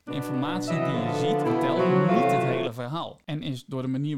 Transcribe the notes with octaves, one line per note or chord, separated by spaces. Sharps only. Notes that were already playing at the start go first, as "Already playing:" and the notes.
B2 D4
E3 F#3 D#5 E5
D3 F3 B3 F4 A4
B2 E4
F3 F#3
C3 E3 A3 F4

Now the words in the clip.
De informatie die je ziet vertelt niet het hele verhaal en is door de manier